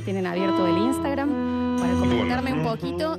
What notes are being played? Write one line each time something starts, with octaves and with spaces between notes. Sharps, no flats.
G#3 E4
B3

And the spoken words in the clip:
tienen abierto el Instagram para comentarme un poquito